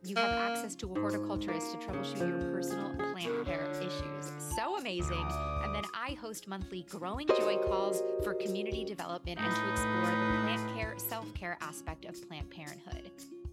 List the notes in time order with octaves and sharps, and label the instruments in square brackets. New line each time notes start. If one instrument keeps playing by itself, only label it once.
[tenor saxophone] A#3
[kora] G#2
A#3
C#3
F3
G#4
G#4
[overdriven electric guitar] B2 D3 [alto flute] A#4
[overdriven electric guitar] D3 [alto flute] C#5
[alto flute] A5
[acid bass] D2 [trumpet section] D6 D#6
[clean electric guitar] F#4 G4 A#4 C5 C#5 D#5
[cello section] A2 B4 [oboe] D#4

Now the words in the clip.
You have access to a horticulturist to troubleshoot your personal plant care issues. So amazing. And then I host monthly Growing Joy calls for community development and to explore the plant care, self care aspect of plant parenthood.